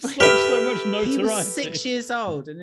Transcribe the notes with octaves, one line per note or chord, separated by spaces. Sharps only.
G4 A4 B4 E5 F6